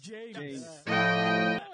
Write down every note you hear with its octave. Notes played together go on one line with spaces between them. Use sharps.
A2 F3 D#5 G5